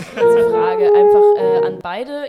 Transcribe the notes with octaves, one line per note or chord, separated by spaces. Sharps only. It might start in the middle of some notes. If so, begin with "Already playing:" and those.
A#2 F3 A3 A#4
A4
G#4
D2 C3 D#3 F#3 A#4